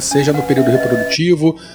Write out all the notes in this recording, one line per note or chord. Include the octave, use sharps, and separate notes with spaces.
C#4 G#5
B4 F#5
C#4 E5
D#5
B4
D#5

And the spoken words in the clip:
seja no período reprodutivo